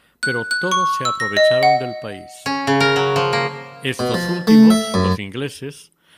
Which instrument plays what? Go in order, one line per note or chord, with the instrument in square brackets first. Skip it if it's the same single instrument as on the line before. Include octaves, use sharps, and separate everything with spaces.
[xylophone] F#6
F#6
C#6
E6
A#6
D#5
F#5
[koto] C#4
C#3
A#4
F#3
F3
A#3
[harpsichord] B2
F3
A3
E5
F#2